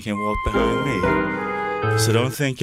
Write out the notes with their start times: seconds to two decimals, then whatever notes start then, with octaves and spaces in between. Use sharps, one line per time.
0.15 C6
0.54 A1 G#3 C4 A#4 F6
1.03 G2 C3 D#3 A#4 B4 C7
1.37 G#4
1.82 A2 A4 G6